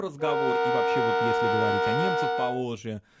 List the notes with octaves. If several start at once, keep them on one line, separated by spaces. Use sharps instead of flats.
A#4 F#5